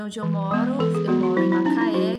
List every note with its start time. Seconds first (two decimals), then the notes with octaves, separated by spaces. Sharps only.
0.23 E3
0.51 G#3 B3
0.79 E3 A4
0.95 G#4
1.08 G#3 B3 F#4
1.23 F#4
1.36 F#3 E4
1.52 E4
1.65 C#4 D#4
1.81 E4
1.94 F#3 F#4